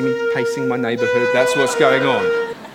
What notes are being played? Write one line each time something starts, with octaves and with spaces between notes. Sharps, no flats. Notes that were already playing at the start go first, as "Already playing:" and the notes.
Already playing: A#4
B4
B4
A#4
C5
B4
A#4